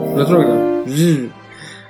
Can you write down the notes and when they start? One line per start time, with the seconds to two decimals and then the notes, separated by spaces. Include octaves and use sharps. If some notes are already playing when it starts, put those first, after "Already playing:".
Already playing: C3 D#3 G3 A#3
0.30 D4 F4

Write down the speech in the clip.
Retrógrado.